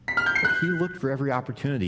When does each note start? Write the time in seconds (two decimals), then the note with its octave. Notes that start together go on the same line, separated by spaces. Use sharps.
0.08 B6
0.17 F6
0.26 G6
0.35 C7
0.45 F#6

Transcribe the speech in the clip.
But he looked for every opportunity.